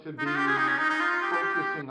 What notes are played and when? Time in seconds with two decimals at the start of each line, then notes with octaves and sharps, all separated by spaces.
0.18 D#4
0.26 F4
0.36 G4
0.47 G#4
0.57 D#4
0.68 C#4
0.78 D#4
0.90 D#4
1.00 F4
1.10 F4
1.22 G4
1.32 G4
1.43 G4
1.53 G4